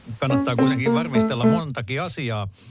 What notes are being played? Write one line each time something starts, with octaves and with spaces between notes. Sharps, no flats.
C#4
C4
A#3
A3
A3